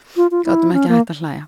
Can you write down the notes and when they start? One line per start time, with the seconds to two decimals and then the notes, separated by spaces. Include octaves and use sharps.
0.17 F4
0.31 F4
0.45 E4
0.73 C#4
0.88 A#3